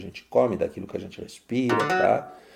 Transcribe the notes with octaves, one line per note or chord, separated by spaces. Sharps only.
G#2
D3
F#3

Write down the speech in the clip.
gente come, daquilo que a gente respira, tá?